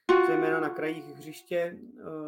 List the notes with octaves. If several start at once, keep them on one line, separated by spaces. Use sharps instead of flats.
F4 F#4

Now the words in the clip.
zejména na krajích hřiště uh,